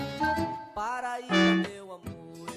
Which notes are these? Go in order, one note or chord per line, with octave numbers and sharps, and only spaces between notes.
A5 G6
F#3 E4 F#4 G#4 D5